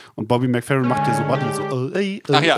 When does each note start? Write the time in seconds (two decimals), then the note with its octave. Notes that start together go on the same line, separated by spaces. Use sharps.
0.83 D3 G#3 C#4
1.34 G4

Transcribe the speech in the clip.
Und Bobby McFerrin macht ja so Body, so, äh, äh, ja.